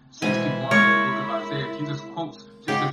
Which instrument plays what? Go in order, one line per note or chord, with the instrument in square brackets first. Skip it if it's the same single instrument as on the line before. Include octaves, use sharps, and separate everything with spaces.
[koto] B2 G#5 [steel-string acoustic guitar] E3 G#3 C4 [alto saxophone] E4
[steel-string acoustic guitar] G#3 A#3 [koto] A#4 [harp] C#5
[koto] C#3 G4 [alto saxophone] G#3 [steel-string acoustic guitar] F4 F#5